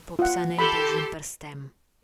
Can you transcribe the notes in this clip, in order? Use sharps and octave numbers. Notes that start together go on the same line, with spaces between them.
F4 F#5
G4 A4 B5 C6